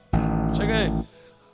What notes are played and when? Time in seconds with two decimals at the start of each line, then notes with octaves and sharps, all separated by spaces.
0.13 A1 D#3